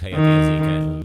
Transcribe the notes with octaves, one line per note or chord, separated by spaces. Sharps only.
D#3